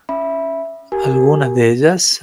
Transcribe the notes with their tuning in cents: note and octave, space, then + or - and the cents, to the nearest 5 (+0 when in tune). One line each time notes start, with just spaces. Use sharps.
C#4 +0 E5 +0 B5 -15
G4 -25 A#4 +0 G#5 +0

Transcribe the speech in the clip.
algunas de ellas.